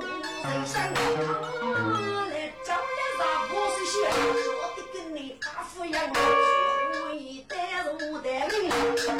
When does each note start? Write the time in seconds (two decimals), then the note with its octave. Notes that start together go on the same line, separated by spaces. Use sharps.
0.01 F#4
0.24 A5
0.44 C#3
0.76 E7
0.96 C6
1.15 D#3
1.43 F#5
1.62 A#3
1.75 A2
1.95 E5
2.46 C5 C6 D6
6.13 C#5 D5